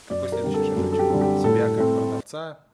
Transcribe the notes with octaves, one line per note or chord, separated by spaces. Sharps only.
F#2 D5
A#4
D3 G3 C4
A4
F#2
A4
G4
D3 G3 C4
G4
A2 A4
A3 C4